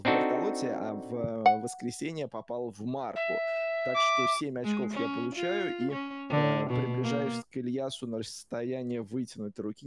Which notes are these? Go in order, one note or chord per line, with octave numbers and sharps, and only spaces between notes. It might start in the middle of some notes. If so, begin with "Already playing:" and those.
C4 D4 D#4 F#4 A4
F#5
E5
D6
G#3
C#4
F4
C#4
D3
B2
A#3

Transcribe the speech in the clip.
в Бартолотте, а в э, воскресенье попал в Марку. Так что 7 очков я получаю, и э, приближаюсь к Ильясу на расстояние вытянутой руки.